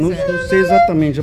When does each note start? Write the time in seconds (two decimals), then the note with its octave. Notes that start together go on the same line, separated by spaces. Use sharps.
0.17 C#5
0.28 C5
0.48 C5
0.69 F5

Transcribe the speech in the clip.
não, é. não sei exatamente,